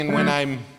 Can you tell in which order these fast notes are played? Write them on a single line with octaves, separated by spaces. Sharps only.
G3 A3 F#3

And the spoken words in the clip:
And when, I'm,